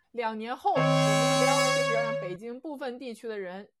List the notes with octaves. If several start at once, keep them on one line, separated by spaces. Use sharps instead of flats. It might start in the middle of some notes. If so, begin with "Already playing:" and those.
D#3 C4 C#5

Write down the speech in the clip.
两年后，我们的目标就是要让北京部分地区的人。